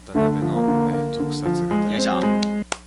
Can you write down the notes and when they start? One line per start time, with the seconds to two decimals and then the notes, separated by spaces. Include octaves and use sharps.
0.15 D3 A3
0.42 F3
0.54 A#3
0.68 D3
0.93 A#3
1.20 D3
1.45 F3
1.71 G#3
1.98 C4
2.10 F#3
2.23 G#3